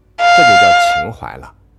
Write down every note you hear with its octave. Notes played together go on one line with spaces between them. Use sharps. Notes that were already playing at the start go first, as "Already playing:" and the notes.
F5